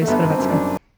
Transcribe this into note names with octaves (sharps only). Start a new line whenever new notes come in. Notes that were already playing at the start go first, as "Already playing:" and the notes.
A3
G1 B3
G1
C4
F#2
D4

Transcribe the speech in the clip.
iz Hrvatske.